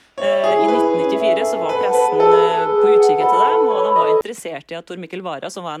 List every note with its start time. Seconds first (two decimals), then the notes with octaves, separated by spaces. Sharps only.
0.18 C#5 E5
0.37 E5
0.44 G#4
0.56 E4
0.68 B4
0.75 E4
0.94 C#4
1.13 E5
1.31 A4
1.50 A4
1.69 B4 F#5
1.88 A5
1.94 B4
2.07 G#4
2.20 A4
2.25 B4
2.45 G#4
2.63 G#4
2.82 F#5
3.01 F#5
3.20 A4 B5
3.39 A4
3.45 B4
3.58 B5
3.71 C#5
3.77 B5
3.95 A4 D#5